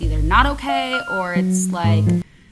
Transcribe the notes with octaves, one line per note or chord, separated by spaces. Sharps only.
G#1
F5
F6
F#3
G#2
F3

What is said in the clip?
either not okay or it's like